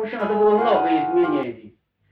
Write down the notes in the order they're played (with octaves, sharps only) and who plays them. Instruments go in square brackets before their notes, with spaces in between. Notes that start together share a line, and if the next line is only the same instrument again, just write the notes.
[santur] G#3 G#5 B5 E6
F4 A#4 C#5 F#5
D#6
F4 G4 G5 G#5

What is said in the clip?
общем, это было много изменений.